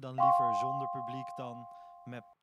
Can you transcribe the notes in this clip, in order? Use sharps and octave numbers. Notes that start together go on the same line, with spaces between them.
F5 G5 C6 C#6